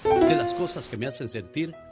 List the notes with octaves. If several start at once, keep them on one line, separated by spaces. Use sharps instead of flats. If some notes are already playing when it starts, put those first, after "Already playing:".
A4
G5
F#4
E4
F4